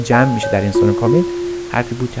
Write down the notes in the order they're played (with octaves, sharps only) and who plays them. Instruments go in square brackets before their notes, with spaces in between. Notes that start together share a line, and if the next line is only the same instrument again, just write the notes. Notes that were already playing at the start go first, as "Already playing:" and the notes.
Already playing: [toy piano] A#4
C#5 G#5
C#5
F4
F4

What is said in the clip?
جمع میشه در انسان کامل حرفی بود که